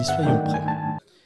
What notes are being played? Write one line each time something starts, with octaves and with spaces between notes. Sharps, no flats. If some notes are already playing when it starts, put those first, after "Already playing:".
Already playing: G2 D3 B3 E5
F#5
G#2 D#3 F#3 A3 D4 G5
G#5
A5